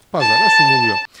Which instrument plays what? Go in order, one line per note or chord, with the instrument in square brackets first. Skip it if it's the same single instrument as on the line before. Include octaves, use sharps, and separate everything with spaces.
[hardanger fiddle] A5